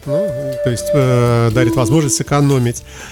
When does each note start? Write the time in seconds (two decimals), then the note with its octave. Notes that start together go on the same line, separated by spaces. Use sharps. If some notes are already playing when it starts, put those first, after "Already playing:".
0.08 D5
1.52 E4